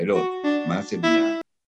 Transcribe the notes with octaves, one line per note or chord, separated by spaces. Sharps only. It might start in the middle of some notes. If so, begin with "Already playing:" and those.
F#4
D4
E4